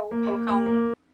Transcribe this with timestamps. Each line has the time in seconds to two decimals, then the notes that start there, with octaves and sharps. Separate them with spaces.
0.11 A#3
0.30 A#3
0.49 A#3
0.66 A#3